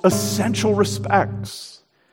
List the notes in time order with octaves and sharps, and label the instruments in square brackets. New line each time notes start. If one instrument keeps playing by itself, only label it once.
[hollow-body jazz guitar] C2 G#2 G3 G#3 E5 C6